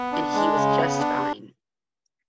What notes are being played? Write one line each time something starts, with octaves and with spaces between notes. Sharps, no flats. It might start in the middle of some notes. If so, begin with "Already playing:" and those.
Already playing: B3
D4
G#3
C#3
B3
D4